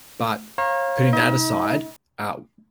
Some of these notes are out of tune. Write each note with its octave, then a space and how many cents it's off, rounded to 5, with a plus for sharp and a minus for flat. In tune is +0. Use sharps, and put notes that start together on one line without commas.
C#5 -35 F5 +0 A#5 +20
D#4 +40 D#5 +45